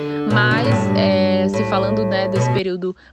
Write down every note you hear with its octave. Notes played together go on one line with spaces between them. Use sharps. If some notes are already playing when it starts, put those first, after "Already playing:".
Already playing: D3
B2
D3
B2
A2
G2
A2
B2